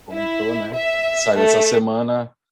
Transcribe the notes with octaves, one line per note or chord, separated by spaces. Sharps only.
E4
E5
A3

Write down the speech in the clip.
comentou, né? Que saiu essa semana.